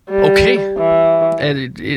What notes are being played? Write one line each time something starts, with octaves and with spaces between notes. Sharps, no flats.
G3
E3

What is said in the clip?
okay. Øh,